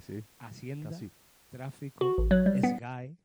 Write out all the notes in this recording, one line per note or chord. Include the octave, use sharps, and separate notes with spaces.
F#4
A1
F#3
G3
B3